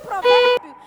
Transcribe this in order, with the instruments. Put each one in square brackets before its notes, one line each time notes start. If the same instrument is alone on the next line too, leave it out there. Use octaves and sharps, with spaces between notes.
[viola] B4